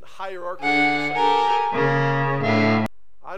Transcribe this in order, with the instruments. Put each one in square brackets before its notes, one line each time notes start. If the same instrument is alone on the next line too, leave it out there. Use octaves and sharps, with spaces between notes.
[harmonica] D3 [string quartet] G#4 F#5
[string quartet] G4 A4 A#4 [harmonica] G#5
[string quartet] C#3 [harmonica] A#3
[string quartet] A2 [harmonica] D3 E5 F5